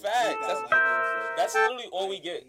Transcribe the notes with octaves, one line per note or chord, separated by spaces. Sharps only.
A4
A#4 C5 E5 G6
A4 G5 A5